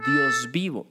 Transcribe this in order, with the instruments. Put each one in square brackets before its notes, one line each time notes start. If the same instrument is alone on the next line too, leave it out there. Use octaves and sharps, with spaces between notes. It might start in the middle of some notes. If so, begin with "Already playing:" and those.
[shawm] A4